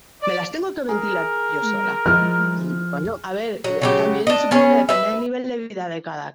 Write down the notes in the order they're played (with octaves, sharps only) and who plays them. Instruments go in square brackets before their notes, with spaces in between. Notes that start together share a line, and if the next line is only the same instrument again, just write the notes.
[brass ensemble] D5
[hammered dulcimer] G#4 [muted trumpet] A#4
[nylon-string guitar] F3 G#3 E4 [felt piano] F6
[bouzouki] F#3
C#3 F#3 G4
D4 D#5
B3 C#4 G#4
B4 E5